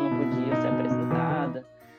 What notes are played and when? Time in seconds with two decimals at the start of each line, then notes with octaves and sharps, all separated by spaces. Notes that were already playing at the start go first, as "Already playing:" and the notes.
Already playing: E4
0.11 B2
0.32 B2
0.51 B2 D#4
0.71 B2
0.91 B2
1.11 E3
1.30 E3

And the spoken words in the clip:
não podia ser apresentada.